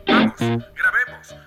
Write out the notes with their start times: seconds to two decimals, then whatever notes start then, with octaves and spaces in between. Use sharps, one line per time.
0.09 A2 A3 C4 D#4 G4
0.41 A#2